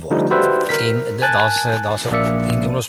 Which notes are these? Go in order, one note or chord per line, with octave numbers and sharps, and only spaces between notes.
D3 F3 G3 A3 D#4
F#4 G4 B4 C5 D5 E5
A#4 B6
G#5 A5 F#6 A6
A#1 A#3 D5 E5 C#7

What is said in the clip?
word. En daar's daar's en ons